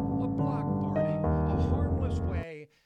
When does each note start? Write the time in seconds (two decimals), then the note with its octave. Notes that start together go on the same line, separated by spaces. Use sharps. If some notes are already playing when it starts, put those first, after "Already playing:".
Already playing: A1 G2 D3
0.11 A1
0.39 D3
0.67 G2
0.95 D#3 D#5
1.24 D#2
1.52 F1